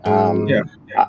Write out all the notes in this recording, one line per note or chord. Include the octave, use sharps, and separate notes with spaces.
G#2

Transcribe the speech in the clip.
Um, yeah, yeah.